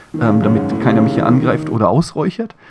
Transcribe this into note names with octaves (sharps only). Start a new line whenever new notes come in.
D#3
C#3
F#2
G#2
A2
C3
C#3
D#3
E3
D#3
D#3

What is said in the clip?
ähm, damit keiner mich hier angreift oder ausräuchert.